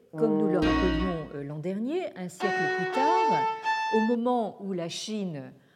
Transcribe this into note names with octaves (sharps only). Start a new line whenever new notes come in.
D#3
A#1 C#4 D#4 F#4
F#4
A4
A5